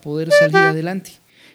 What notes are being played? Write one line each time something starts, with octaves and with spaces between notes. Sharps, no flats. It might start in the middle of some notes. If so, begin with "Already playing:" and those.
D5
G4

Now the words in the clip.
poder salir adelante